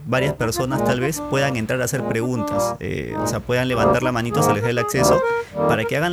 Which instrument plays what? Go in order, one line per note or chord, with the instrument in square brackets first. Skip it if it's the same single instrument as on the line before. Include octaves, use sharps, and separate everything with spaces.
[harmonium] D2 C3 G3
D#4
F4
A#2 G#3 D#4
F4
F4
D4
A#2 G3 A#3
A#2 G#3 C4
C4
D4
D4
A#2 G3 A#3
A#2 G#3 D#4
D2 C3 G3 A#3 G4
G#4
G4
D#4
G#2 D#3 A#3 G#4
A#4
A#4
G#4
D2 C3 D#3 G3 A#3
C5
A#4
F2 D#3 G3 A#3
A#4